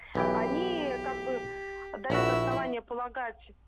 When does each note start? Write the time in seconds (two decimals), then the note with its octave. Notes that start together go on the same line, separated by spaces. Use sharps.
0.15 B1 E3 G4 G5
2.10 A#1 E4 F#4 E6